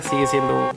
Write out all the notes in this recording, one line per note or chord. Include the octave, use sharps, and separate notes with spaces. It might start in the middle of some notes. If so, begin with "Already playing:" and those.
C5 G5 A#5 C#6